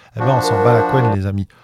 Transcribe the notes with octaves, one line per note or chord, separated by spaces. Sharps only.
F3 D4 F#4
A#4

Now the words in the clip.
eh ben on s'en bat la couenne les amis.